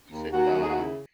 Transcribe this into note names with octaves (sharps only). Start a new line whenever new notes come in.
D#2
D#2 F#4
D#2
G#4
F#4
C#3 E4